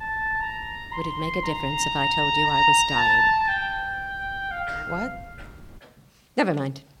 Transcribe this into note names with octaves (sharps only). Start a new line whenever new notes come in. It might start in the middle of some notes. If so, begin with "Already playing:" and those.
Already playing: A5
A#5
C6
A#5
A#5
A5
G5
F5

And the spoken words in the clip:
Would it make a difference if I told you I was dying? What? Never mind.